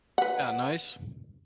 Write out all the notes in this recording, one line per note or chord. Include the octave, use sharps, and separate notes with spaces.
B4 F#5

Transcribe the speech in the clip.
Ja, nice.